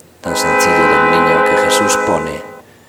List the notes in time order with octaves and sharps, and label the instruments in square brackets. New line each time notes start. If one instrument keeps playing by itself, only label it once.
[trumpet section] G#3 C4 D#4 B4 C5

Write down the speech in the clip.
tan sencillo del niño que Jesús pone